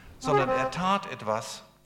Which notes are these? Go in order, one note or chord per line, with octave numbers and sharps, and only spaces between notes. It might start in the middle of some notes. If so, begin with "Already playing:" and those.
C4
G#4
F#4
C4